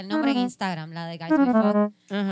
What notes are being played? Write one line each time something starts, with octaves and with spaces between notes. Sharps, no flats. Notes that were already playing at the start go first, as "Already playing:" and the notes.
D#4
C#4
B3
D#4
C#4
B3
A3
G#3
G#3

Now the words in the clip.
el nombre en Instagram, la de Guys We Fuck, Ajá.